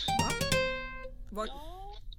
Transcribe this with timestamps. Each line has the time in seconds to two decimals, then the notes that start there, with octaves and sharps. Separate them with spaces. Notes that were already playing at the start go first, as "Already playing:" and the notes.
0.08 G5
0.19 A#5
0.30 A#4
0.41 C#5
0.52 C5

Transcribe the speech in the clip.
Va? Vad, ja,